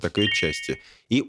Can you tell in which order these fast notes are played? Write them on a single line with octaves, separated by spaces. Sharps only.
F7 G7 A#6 C#7 D#7